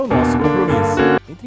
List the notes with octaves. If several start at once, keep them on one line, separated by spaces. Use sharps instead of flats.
E2 B2 A#3 D4
D3 A#3 D4
G2 D3 A#3
D3 A#3 C#4 F#4